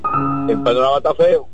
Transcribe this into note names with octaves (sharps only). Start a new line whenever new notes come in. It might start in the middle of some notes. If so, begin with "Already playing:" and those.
D#6
C#3 E6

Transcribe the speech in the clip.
El panorama está feo.